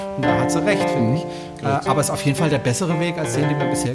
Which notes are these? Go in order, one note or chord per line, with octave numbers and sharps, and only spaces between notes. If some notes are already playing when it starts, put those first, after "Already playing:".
Already playing: G3
D3
F3
G3
F3
G3
G3
F3
A#2
C3
D3
F3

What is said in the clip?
Und da hat sie recht, finde ich. Äh, aber es ist auf jeden Fall der bessere Weg als den, den wir bisher